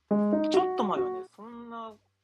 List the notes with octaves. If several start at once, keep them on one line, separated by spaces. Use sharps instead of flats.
G#3
D#4
F#4
F#4